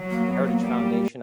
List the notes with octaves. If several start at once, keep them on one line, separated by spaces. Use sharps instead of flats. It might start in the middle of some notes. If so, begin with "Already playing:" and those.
Already playing: F#3
A#3
B3
A#3
G3